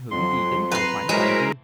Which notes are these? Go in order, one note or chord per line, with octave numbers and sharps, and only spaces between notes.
F2 F#3 C6
B4 A#5 C6
F#3 G#3 E4 A#4 C5